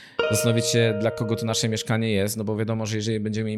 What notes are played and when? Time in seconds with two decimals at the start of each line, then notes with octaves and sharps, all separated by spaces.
0.19 A#4 D#5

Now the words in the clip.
zastanowić się, dla kogo to nasze mieszkanie jest, no bo wiadomo, że jeżeli będziemy mieli